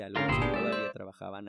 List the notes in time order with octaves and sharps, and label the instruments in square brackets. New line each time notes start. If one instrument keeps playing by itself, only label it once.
[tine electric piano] D3 C#4 [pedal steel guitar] F4 A#4 F5
[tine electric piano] G1 A#2 D#6 [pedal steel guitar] E4 G4 C6
[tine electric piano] B3 D4 G#4 [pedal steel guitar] G4
[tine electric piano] G3 A3 [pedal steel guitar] D5 E5
[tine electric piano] C5